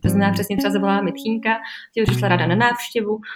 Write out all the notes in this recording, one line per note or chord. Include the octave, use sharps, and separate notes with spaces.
G#2 F3 G3 C4
C#4
B2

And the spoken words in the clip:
To znamená, přesně třeba zavoláme tchýnka, že přišla rada na návštěvu,